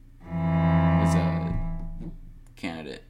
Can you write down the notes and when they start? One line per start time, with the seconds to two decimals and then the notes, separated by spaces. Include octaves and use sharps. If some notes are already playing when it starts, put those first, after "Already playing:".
0.25 F2 E3